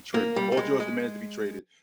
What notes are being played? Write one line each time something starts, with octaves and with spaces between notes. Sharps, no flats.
A#3
G3
G3
G#3
G#3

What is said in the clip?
traded. Paul George demands to be traded.